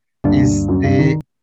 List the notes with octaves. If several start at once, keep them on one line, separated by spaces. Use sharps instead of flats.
D2 G2 D3 G3 A#3 D4
F#2
G2
D#3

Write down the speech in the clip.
este,